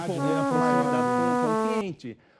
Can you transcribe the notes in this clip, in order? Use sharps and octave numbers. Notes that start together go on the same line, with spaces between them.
C#4
B3
B3
A3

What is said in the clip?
com a proximidade ali, com, né? com o cliente.